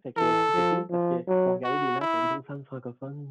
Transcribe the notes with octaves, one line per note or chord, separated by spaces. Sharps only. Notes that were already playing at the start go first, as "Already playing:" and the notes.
E3 A4
F3
F3
F#3
F#4
E4